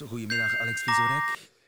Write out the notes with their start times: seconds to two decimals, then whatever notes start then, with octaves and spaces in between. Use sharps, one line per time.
0.30 G6 C7 F7
0.88 A#5 D6 A#6